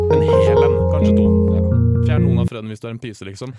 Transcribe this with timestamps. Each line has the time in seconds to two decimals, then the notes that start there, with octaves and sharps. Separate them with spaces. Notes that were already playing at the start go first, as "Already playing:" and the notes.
Already playing: F2 G#4
0.10 D#3 A#4
0.28 A#4
0.33 F2 C5
0.47 G#4
0.56 F2 A#4
0.80 F2
1.02 G#3
1.25 F2
1.48 F2
1.72 A#2
1.95 A#2
2.17 F3